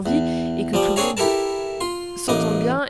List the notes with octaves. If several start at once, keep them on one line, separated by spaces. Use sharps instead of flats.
E2
F3 G3 D5
C4 D4 G#4 C#5 F5 A#5
E4 G4 A4 A#4 A5
F4 C6
A1 A#3 D#5 D6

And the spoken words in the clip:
vie et que tout le monde s'entende bien